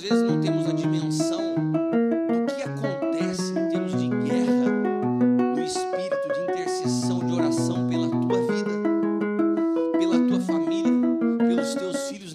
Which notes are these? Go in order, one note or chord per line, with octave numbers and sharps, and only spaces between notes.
A#3
D#3
E4
D#3
D#3
D#3
E4
E4
D#3
E4
A#3
E4
A#3
C#4
C#3
C#4
E4
F#3
F#3
E4
F#3
B2
G#3
B3
B3
G#3
F#4
B2
B3
F#4
F#4
F#4
C#5
C#5
C#5
F#4
F#4
B2
B2
B2
E4
B2
B2
E4
B2
A#4
G#3
G#3
E4
G#3
G#3
E4
E4
B4
E4
B3
F#3
E4
E4
B3
E4
A#3
A#3
C#4
C#4
C#4